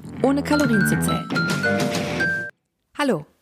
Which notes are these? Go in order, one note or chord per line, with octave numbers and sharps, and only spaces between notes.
F6
G6
F#6
E6
F6
A#4 D5 F5 F#6
G6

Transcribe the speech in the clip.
ohne Kalorien zu zählen. Hallo